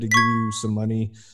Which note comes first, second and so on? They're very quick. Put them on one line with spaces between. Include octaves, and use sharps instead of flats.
B6 C#6 G#6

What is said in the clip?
to give you some money.